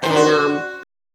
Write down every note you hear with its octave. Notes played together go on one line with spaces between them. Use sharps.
C5
D4
F#4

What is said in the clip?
And um,